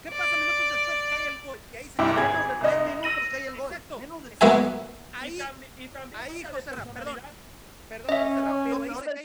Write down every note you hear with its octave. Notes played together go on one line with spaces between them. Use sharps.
D5
C2 G2 E4 G5 D6
G#1 G#4 G#5 B5 G#6
C2 D#5
E6 A#6 D#7 F#7
A#3 B3 F#4 E5 G#5
C#4 D#5 E5